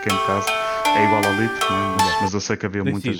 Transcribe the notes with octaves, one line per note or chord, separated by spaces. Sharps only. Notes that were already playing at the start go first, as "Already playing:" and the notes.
Already playing: G4
A3
A3
D4
G4
A3
A5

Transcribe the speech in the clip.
Gamecast, é igual ao litro, não é? Mas, Yeah. mas eu sei que havia Tem muita sido.